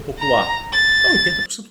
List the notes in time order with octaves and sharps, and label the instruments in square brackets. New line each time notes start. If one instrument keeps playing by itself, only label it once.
[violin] A#5
A6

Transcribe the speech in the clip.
popular? É 80%